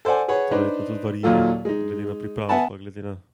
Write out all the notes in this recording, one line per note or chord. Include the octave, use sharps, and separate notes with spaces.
A4 C5 D5 F#5 G#5
G#4 B4 C#5 F#5
D4 D#4 B4 C5
D#2 A#2 F#3 F4 A4
G#3 D#4
B3 E5 F#5 G#5 A5 B5